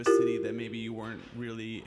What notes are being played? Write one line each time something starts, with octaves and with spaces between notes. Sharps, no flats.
E4 F4 G4 A#4